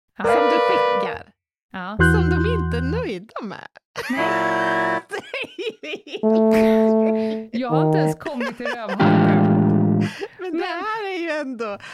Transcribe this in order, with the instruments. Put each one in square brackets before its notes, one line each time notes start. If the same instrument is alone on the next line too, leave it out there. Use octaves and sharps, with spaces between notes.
[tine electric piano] A#4 F5 [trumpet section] B4 D5
[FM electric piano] E2 E3 F#4 C6 F#6 G6
[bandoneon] A#2 F#3 E4
[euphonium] A3
D#3
[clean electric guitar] A2 E3 G#3 D4 F4 G4